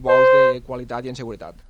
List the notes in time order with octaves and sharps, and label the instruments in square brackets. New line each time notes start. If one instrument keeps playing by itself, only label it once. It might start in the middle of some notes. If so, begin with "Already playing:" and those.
[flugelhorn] C5